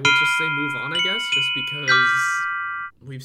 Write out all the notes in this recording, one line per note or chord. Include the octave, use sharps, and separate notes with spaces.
B5 F6 C7 D7 D#7 G7
C#7 F#7
D#7 F#7
D6 F6 G6 B6